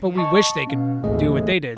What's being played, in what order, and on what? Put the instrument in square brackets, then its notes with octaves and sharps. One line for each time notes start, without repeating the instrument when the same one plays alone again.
[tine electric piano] D#5 A5 C#6
[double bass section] B2 [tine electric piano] C#4 F5
[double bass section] G#1 D#2 A2 [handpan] E3 A3 G#4 [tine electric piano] D#5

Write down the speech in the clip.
But we wish they could do what they did.